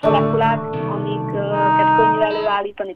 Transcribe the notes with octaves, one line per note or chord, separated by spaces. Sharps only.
D#2 A2 D3 A3 D4
C2 B2 D#3
D#4
E4